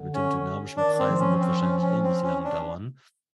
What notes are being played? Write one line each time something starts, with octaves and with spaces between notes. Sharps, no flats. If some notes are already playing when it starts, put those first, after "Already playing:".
Already playing: D3
C#4
D#3 D4
C4
F3
C#4
C4
C#4
C#4
C4
C#4
D4